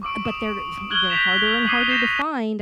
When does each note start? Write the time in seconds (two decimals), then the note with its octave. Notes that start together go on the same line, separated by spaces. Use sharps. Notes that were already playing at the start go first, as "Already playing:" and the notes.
0.02 C#6 D6 E6 D7
0.25 D#6 E7
0.90 C#6 F6 F#6 G#6 F#7 G7
1.09 G6 A#6 B6 D7 E7 F7
1.67 D6 D#6 G#6 C7 D#7 F#7
1.88 G6 A6 A#6 C7 E7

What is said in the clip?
but they're they're harder and harder to find.